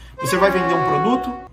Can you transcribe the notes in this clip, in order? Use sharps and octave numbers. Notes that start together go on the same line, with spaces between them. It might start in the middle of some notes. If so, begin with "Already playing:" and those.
C5
C#5
G4
C#4
F#4